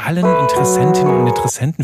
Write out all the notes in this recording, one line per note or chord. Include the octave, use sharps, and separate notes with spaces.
A3 B4
F#3 F#4
G#4 A#4 C#5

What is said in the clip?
allen Interessentinnen und Interessenten